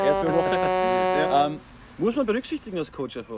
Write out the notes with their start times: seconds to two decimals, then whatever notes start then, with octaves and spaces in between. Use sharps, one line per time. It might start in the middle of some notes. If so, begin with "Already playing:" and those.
Already playing: G3
0.25 F#3